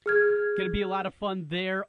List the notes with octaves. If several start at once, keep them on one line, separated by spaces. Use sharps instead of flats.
G#4 F6 G#6